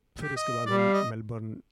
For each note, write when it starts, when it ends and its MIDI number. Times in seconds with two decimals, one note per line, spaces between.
0.22 0.35 67
0.37 0.64 75
0.66 1.00 55
0.66 0.76 74
0.78 0.90 77
0.94 1.09 75